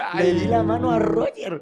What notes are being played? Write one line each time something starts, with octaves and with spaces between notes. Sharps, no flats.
A1 G2 F#3
E3
F#1 F#2 E3